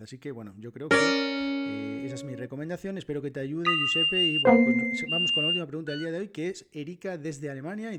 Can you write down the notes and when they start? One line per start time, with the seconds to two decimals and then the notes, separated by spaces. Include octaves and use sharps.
0.91 C#4 A#4 D5
3.65 D#6 B6 F7
4.45 A#3 B3 C5 C7
5.07 F7
5.87 F#6